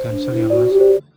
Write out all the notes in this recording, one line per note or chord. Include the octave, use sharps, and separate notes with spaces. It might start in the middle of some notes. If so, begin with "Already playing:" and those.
Already playing: C5
D4
E4
F#4 D5
G4
C5